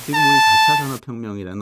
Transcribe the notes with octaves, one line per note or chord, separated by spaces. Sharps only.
A5